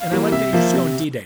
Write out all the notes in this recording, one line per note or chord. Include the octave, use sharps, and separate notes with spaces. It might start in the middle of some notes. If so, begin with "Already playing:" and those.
Already playing: F5
E3 G3 A#3
C3 E5
F3 A#3
C3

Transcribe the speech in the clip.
And I like that you're just going D Day.